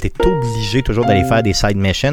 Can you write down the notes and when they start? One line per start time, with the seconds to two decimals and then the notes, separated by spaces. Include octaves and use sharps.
0.20 A#4
1.02 C3 F5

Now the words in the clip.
Tu es obligé toujours d'aller faire des side missions.